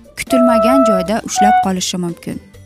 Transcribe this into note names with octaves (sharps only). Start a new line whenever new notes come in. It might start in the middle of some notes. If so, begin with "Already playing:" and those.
E5
F#5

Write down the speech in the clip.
kutilmagan joyda ushlab qolishi mumkin.